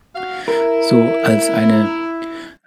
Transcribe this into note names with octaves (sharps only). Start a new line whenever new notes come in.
F#4 F5
E4 A#4